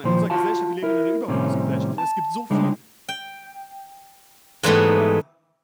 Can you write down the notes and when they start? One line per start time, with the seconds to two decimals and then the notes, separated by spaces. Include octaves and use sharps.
0.04 A#2 D#3 F3 C5
0.30 F4 F#4 F5 A5
0.83 E4 A#4
1.28 A2 C3 D#3 G3 C4 C#4
1.98 A5
2.50 C#3 G3 G#3 D4 D#4
3.09 G5
4.63 G#2 E3 G3 A3 B3 D#4